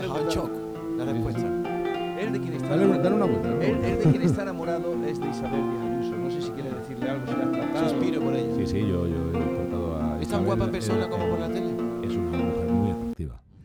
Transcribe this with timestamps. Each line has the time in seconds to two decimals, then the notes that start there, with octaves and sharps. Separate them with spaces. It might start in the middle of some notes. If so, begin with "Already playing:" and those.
Already playing: A2
0.15 E3 A4
0.46 A2
0.75 E3
1.05 A#2
1.35 F3
1.64 F3 G4
1.85 G4
1.94 F3 F4
2.24 C3
2.54 C3
2.63 E4
2.83 F3 C4
3.04 A#3
3.13 C3
3.24 A3
3.43 F3 A#3
3.63 C4
3.73 F3
3.83 A#3
4.02 A2 C4
4.33 A2
4.63 F3
4.93 A#2
5.22 A#2 G4
5.45 G4
5.52 A#2 F4
5.82 F3
6.12 F3
6.42 A2
6.71 A2
7.01 C3 D4
7.28 A#3
7.31 E3 C4
7.53 E4
7.61 E3 D4
7.81 A#3
7.91 E3 C4
8.21 C3 A#3
8.51 C3
8.81 C3
9.11 C3
9.34 A#3
9.40 F3 C4
9.70 A#2
10.00 A#2
10.30 F3
10.60 A#2
10.89 A#2 A3
11.20 A#2 A3
11.49 F3
11.79 A#2
12.09 F3
12.33 C4
12.39 A#2 A#3
12.68 A#2